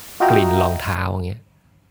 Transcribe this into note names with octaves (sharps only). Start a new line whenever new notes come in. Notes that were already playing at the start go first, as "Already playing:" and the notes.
F4 F#4 D#5 E5 G5 A#5